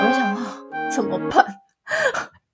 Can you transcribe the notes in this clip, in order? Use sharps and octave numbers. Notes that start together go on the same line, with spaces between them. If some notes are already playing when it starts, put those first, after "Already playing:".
Already playing: C#4 G#4 C5 G5
D#3 A#3 C#4 G5